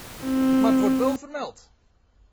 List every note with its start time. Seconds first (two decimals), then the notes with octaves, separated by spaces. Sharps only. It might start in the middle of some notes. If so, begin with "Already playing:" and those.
0.24 C4